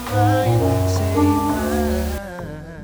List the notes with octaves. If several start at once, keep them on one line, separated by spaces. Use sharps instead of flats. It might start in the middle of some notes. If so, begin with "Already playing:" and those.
G#2
A#2
F#2
D4
D2